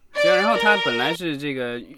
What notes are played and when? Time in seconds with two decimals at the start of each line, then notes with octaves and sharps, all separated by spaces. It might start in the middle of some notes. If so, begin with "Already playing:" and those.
0.17 D5
0.55 A#4